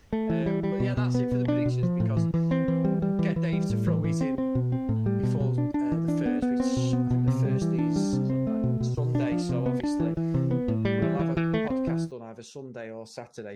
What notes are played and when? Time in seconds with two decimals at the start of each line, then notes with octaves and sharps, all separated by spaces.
0.13 A3
0.30 E3
0.46 G3
0.63 G3
0.80 B2
0.97 B2
1.14 B3
1.32 B2
1.48 D4
1.66 B2
1.83 F3
2.00 A2
2.17 E3
2.34 E3
2.51 C4
2.68 E3
2.85 G3
3.02 G3
3.19 E3
3.36 E3
3.53 G3
3.70 A2
3.87 E3
4.04 E3
4.21 C4
4.38 C4
4.55 B2
4.72 C4
4.89 A2
5.06 G3
5.23 B2
5.40 B2
5.58 D4
5.74 D4
5.92 E3
6.08 D4
6.26 B3
6.42 B3
6.60 C4
6.77 B2
6.93 B3
7.11 B2
7.28 C3
7.45 G3
7.62 E3
7.79 D4
7.96 G3
8.13 C3
8.30 C4
8.47 A3
8.64 B2
8.80 B2
8.98 B2
9.15 D4
9.32 F3
9.49 C3
9.66 B3
9.83 D4
10.00 E3
10.17 E3
10.34 C3
10.51 B3
10.68 A2
10.85 G3
11.02 E3
11.19 E3
11.37 E3
11.54 A3
11.70 C4
11.87 E3